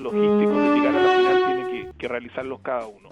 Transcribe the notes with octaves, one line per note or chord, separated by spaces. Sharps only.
G#3
D4
F#4